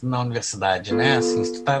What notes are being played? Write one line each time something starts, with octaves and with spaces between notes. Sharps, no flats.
B3 F4 A4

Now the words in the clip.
na universidade, né? Assim, tá,